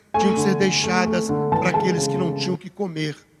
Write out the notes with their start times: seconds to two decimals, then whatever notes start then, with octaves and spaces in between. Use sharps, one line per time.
0.14 A3 G#5
0.37 D3
0.61 D3
0.84 A3
1.06 A3
1.29 D3
1.52 E3 A5
1.74 G#3 A5
1.97 C#3
2.20 C#3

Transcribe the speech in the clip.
tinham que ser deixadas para aqueles que não tinham que comer.